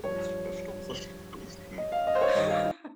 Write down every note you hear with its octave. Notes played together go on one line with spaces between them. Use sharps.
G2 F3 C#5
D#5
F5
D#5
C5
C#5
G2 D#3 D#5
F5